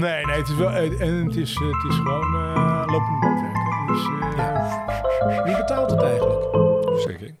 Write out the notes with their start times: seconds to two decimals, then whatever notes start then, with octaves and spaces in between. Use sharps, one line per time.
0.24 B1 C6 E6
0.57 B2 A3
0.90 B1
1.23 B2 A3
1.56 E2 B5 D6
1.73 C6 E6
1.89 C3 E3 A3 C6 E6
2.06 B5 D6
2.22 E2 C6 E6
2.56 C3 E3 A3 B5 D6
2.89 A2 A5 C6
3.22 F3 G#3 B3 G#5 B5
3.55 A2 A5 C6
3.66 C6
3.72 B5 D6
3.88 F3 G#3 B3 C6 E6
4.05 B5 D6
4.22 G#1 G#5 B5
4.39 F5 A5
4.55 G#2 G#3 E5 G#5
4.72 A5 C6
4.88 G#1 D5 F5
5.04 C5 E5
5.21 G#2 G#3 D5 F5
5.38 D5 F5
5.48 E5
5.54 G#1 D5 F5
5.77 C5 E5
5.88 G#2 E3 G#3
5.98 B4 D5
6.22 G#1 A4 C5
6.54 G#2 E3 G#3 A4 C5
6.88 B4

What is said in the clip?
Nee, nee, het is wel. En het is, het is gewoon eh, lopende eh, Ja. Wie betaalt het eigenlijk? Verzekering.